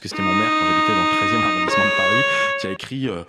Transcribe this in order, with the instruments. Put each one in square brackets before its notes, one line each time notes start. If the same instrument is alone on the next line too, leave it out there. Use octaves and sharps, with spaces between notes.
[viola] D#4
C#5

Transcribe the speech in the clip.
que c'était mon maire quand j'habitais dans le 13e arrondissement de Paris, qui a écrit